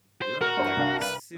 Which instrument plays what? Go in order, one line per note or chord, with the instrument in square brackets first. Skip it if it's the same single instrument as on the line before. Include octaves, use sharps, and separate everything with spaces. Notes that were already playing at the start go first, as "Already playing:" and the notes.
[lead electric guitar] C5
[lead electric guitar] F#4 [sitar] A#4
[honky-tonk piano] G2 C5 A#5
C2 D4 F5
[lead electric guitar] B4